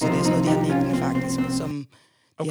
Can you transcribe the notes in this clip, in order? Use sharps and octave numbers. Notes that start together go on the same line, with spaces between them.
C2 C3 F3 C4 D#4
C4 D#4
D#4 G4
C#4 F4
C4
C4
C4